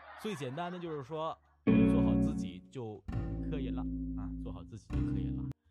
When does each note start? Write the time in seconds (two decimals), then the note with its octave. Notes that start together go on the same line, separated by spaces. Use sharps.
1.67 B1 F#3 A3 C#4
3.08 A1 C4
4.90 C2 D3